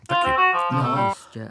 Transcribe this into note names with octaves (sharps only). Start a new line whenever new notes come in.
F4
C4
F#4
F3
F3
A3
G3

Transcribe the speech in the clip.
Taky. No, jistě.